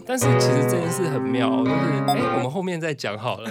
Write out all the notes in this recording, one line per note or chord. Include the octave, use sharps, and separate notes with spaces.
B2 F#3 G#3
C3
C#3 G#3
F3 C4 C#4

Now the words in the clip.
但是其实这件事很妙，就是哎，我们后面再讲好了。